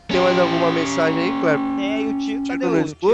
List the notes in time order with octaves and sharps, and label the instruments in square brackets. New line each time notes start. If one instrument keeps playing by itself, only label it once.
[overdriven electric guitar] C#4 G4